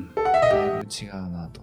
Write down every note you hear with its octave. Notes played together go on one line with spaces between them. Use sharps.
A4
F#5
E5
D#5
G4